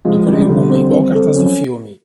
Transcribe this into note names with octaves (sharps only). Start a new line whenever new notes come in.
F3 G#3
C3 G3
G#3
G3
D3
C4
C4
A4
F#3 C#4
F3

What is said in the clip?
do Pretty Woman, igual o cartaz do filme.